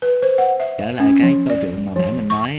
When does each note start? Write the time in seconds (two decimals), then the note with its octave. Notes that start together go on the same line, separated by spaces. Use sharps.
0.02 B4
0.22 C5
0.38 F#5
0.60 E5
1.00 C#4
1.23 F3
1.50 D5
1.96 F3
2.30 C#6